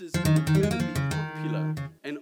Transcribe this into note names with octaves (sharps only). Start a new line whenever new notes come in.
F3
D#3
C#3
D#3
G3
G#3
A#3
F3
C#3
D#3
C#3